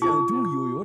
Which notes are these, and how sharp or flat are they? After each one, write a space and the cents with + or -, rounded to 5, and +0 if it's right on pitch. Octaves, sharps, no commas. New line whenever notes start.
F4 -30 A5 +0 C#6 +35